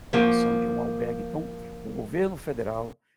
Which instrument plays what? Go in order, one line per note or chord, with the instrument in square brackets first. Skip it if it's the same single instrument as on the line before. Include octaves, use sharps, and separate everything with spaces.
[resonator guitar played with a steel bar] F3 A#3